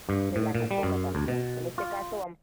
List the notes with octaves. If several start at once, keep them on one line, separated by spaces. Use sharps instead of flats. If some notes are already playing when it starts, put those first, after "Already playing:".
G2
A2
A#2
G3
F#2
D2
B2
F4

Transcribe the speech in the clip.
se la convoca también. En este caso vamos